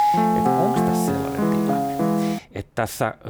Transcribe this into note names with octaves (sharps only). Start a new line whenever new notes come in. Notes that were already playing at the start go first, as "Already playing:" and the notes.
Already playing: G#5
F3 A3
C3 F#5
F3 A3
C#3
E3 G#3
C#3 F5
E3 G#3